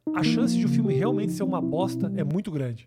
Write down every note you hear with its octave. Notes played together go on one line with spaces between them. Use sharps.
D#4
A#3
F3
C#3
G4
D#4
F3
C4
E4
B2
G3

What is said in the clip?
A chance de o filme realmente ser uma bosta é muito grande.